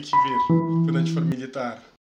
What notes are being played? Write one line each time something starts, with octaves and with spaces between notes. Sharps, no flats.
B5
E3